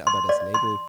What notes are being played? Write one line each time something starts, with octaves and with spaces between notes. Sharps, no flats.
C6
D5
C6